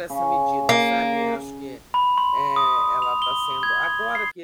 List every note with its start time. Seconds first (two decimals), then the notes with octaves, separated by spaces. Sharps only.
0.10 C#3
0.69 A#3
1.94 B5
2.18 C6
2.56 D#6
3.02 F7
3.22 G7
3.63 G#6
4.15 C7